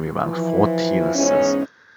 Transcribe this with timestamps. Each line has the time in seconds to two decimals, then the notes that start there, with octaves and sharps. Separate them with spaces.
0.24 E3 F3
1.14 E2 G#2 C#4